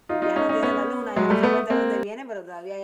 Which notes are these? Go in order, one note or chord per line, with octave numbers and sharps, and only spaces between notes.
D#4 F4
D#4 F4
C#4 D#4
C#4 D#4
B3 C#4
F#3 G#3
G3 A3
A3 B3
A#3 C4